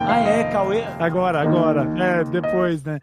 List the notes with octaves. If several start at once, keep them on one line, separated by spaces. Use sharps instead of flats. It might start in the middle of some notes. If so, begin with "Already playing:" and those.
Already playing: F1 D#2 D#3 A#3 G5
F5
D#5
D#2 D#3 A#3 D#4
D#5